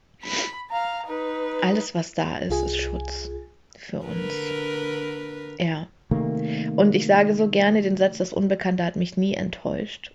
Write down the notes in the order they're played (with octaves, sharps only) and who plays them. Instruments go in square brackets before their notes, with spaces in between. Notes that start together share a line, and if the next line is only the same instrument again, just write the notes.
[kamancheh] B5
F5 A#5
D#4 B4
[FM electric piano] C2 F4 G#4 G#5
[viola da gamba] D3 A#4 B4
[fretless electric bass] C3 D#3 A3 A#3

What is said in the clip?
Alles, was da ist, ist Schutz für uns. Ja. Und ich sage so gerne den Satz, das Unbekannte hat mich nie enttäuscht.